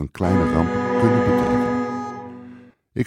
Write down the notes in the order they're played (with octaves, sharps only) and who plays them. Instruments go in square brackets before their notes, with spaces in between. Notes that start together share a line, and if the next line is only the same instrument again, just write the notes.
[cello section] G2 B2 B3 [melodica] G#4